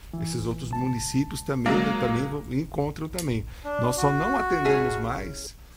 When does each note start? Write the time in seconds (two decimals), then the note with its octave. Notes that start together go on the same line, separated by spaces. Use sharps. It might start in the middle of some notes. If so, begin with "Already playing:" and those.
0.13 E3
0.70 C#2 A5
1.66 F#3 G#3 A#3
3.65 D4
3.97 F#4
4.65 C#4 E4 G#4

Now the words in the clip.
esses outros municípios também, né, também encontram também. Nós só não atendemos mais